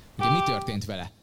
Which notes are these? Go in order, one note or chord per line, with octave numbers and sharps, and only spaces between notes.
G4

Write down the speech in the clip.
ugye mi történt vele?